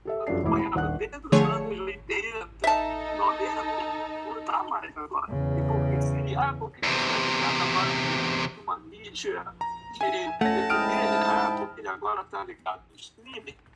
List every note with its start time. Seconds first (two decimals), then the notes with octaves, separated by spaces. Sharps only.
0.05 G4 A4 E5
0.27 F#2 F3 G3 D4 C7
0.43 E1 A1 A2 G#3 E4 D6
0.59 B5
0.75 D#1 D4 F#5 F#6
1.32 D3 F3 A3 G#4 C#5
2.64 D#4 A4 E5 A5
5.29 E2 C#3
6.83 E2 C3
9.61 A#5
10.01 E5 G#5
10.41 F2 A3 C#4 F#5 A5 A#6
10.70 G#2 E4 G5 D#6 F6 D7